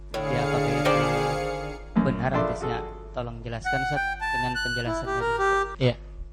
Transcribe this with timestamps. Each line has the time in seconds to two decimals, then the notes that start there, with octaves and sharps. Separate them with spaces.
0.14 A2 D3 D4 G#4 F5 C#7
0.85 D#3 C5 D5
1.96 C#2 F#2
2.34 A#1 D4 A4 D5 E5 C6
2.61 F#4 G#4 A4
3.65 F#5
3.96 G5
4.21 A5
4.55 F#6
4.87 E4
5.06 G4
5.20 A#4
5.38 G4